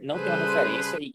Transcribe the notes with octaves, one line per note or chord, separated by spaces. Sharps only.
C#3 G3 G#4 A4 B4 C5